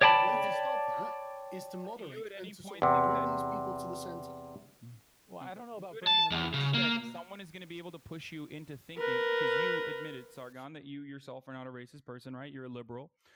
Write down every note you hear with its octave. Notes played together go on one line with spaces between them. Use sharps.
C#5 D5 G5 A5 B5
E2 C3
A5
E2
C#3
A#3
A#4 B4